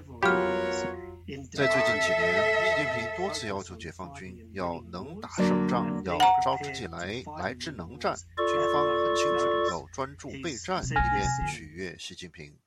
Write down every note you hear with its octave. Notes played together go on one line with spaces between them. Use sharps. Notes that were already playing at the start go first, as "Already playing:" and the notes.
F#3 B3 F4 G4 A#4 C#5 B5 F6
A4 E5
D3 F#3 A#3 D5
F#5 A#5
F4 A4 D5 C#6
C3
B1 A3 G#5 F6 A#6
C3
D3